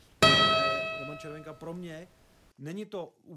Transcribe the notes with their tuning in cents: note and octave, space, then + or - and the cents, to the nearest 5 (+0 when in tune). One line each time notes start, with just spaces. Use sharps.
E5 -35